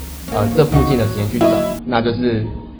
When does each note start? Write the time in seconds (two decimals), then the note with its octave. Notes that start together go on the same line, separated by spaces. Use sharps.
0.28 A#3 C#4
0.51 D#2
0.72 C#3 D#4 F#4
0.90 F#3
1.41 F#3 E4 G#4 D#5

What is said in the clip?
呃这附近的时间去找，那就是